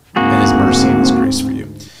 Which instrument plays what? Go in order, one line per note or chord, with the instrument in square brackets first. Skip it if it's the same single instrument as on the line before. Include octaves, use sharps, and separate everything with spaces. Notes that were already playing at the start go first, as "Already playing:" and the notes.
[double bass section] D2 G#2 [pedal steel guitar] A#3 F#4 G#4 [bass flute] C4